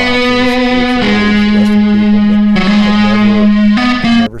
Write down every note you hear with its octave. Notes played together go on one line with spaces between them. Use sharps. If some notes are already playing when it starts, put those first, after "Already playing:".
Already playing: B3
G#3
F#3
G#3
B3
A#3